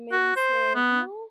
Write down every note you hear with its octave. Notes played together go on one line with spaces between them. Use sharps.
F#4
C5
B3